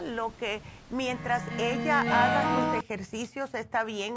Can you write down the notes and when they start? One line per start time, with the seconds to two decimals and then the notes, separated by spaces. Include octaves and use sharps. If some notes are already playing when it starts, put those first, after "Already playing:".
1.06 D#3 F#3
1.51 A#3
2.07 G#2 E3 D#5 F#5
2.43 B3 D#4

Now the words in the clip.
Lo que mientras ella haga sus ejercicios está bien.